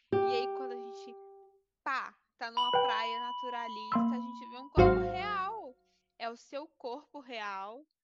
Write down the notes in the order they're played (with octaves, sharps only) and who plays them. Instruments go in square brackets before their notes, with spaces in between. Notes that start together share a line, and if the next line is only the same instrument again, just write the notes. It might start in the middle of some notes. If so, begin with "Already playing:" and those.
[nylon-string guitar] G4
[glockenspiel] B5 F#7
[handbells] B4 G5
A#3 C6 E6
[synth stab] G#1 G#2 F#3 F#4 C5 F5